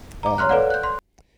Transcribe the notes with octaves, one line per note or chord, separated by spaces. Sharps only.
A#5 D6
C#5 A#5 C6 F6 F#6
A4 B4 C#5 D5 F5 F#5
F#6 G6
C6